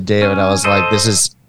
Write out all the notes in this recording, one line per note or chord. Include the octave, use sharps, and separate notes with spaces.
C#4
A4 C5 D#5